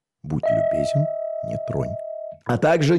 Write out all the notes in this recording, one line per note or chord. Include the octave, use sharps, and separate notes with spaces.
D#5 E5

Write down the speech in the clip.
будь любезен– не тронь. А также